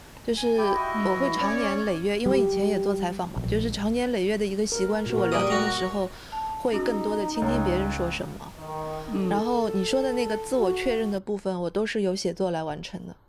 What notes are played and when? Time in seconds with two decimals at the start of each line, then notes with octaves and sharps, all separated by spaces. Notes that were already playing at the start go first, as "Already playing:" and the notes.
0.37 G#5
0.58 E4 G4 G5
0.74 E4 F#4 D#5
1.07 E3
1.41 C#4 C#5 D5
2.26 G3
3.36 A#1
4.72 A#4
5.06 A#2 F#4
5.18 A#4
5.32 G3 D6 D#6
5.50 F#4 A#5
6.32 A5
6.72 C#4 D#4 F#4 G#4
7.42 C#2 C#5
8.56 D#3
9.16 A4
10.57 F#4